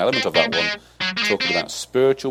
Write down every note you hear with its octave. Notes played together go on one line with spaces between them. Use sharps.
C4
A#3
F#3
G#3
F#3
A#3
G#3
C4
A#3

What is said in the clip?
element of that one. Talking about spiritual